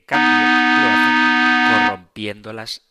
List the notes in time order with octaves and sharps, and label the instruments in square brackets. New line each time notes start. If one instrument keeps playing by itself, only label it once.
[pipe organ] B3 D#4